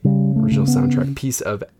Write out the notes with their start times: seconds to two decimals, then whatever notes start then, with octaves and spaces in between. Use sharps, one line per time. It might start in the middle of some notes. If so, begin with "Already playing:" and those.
0.04 C#3 G3
0.36 A3
0.51 C#3
0.68 B3